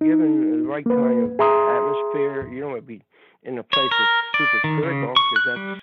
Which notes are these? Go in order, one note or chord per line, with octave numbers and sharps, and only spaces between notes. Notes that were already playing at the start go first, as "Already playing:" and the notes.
D#4
A#3 B4
G#4 E5 A#5 C6 D#6
C#5
A#4
D5
D#3
C#3
C#6
F#6
G3